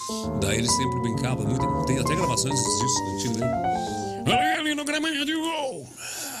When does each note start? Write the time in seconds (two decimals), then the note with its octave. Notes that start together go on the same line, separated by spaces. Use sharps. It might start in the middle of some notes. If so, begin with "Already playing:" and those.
Already playing: C6
0.09 A3
0.23 D#2
0.39 G3
0.53 A#3
0.68 F2 B5
0.85 F#3
1.00 A#3
1.14 C#2
1.30 F3
1.45 C#2
1.60 D#2 B5
1.74 E3
1.90 D#2
2.06 C2 C6
2.20 E3 B5
2.36 G3
2.50 G2 A#5
2.65 G#3 B5
2.81 G2 B5
2.96 G2 A#5
3.12 G3
3.27 A#3
3.41 F#2 E5
3.53 F5
3.57 F3
3.64 F#5
3.73 A3 G5
3.87 G#2 G5
4.02 G3
4.18 A#3
4.32 F#5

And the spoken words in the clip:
Daí ele sempre brincava muito. Tem até gravações dos discos antigos dele. Ali, ali no gramado, gol!